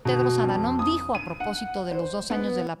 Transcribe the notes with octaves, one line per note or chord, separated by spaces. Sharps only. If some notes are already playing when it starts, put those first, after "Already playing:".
B2
F2
D#6
D#7
F#5
C5
B3